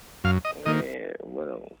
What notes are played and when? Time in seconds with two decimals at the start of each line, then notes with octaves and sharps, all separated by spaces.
0.24 F#2 F5
0.45 D#5
0.66 D#3 A#3 D#5